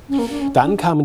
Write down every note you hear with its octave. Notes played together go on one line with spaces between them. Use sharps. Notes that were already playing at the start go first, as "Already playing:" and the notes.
C#4
A#3
D4
C#4
D4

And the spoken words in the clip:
Dann kamen